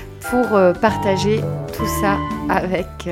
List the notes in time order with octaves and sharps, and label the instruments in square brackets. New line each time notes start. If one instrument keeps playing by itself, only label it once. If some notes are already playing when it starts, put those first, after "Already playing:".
[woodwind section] E3 G5 F6
[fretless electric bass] G2 [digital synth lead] D3 [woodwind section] G5 G#5 A#5
[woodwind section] E2
[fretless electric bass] D#2 D#3 [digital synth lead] E4 [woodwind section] D5 B5 C6
[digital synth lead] D4
[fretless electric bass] A1 A2 A3